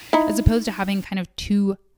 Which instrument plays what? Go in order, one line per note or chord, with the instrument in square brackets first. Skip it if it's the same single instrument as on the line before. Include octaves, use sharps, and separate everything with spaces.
[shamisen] D#4 E4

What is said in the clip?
as opposed to having kind of two